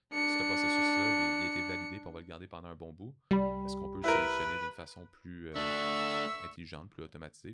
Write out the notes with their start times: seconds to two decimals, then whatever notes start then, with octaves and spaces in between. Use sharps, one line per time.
0.13 D4 C#7
3.31 C2 G3 G4 B5
4.04 E4 A#4 B4
5.56 A3 D4 E5 C#6 E6